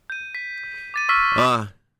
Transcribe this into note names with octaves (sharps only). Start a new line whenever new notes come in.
G6 D#7
B6
D6 A6 D#7
C#6 E6 F6 B6 D#7